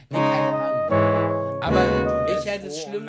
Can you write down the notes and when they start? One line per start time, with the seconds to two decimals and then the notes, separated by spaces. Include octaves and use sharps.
0.13 C#3 G#3 D#4 C#5
0.52 D#5
0.90 G#2 E3 G#3 C#5
1.28 C#5
1.66 D#2 C#3 G#3 B3 F#4
2.05 D#5